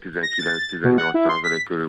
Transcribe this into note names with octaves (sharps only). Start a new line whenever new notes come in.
A#6
A6
B2
F#5
E4
C6
B6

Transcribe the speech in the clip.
19-18 százalék körül